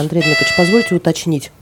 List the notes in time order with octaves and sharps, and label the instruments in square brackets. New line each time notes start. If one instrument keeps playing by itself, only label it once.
[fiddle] E5